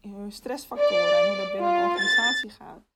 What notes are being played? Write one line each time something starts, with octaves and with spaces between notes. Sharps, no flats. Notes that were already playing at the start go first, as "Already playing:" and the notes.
D5
F4
A6